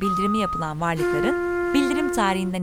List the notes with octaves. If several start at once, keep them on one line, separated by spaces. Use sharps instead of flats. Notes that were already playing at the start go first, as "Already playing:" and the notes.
D#6
F4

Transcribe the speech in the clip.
bildirimi yapılan varlıkların bildirim tarihinden